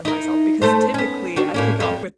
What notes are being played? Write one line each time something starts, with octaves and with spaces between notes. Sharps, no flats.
D#4 E4 A#4
A3 A4 C5
B3 C#4
D#3 D4 F#4
A2 A#3 C#4
F2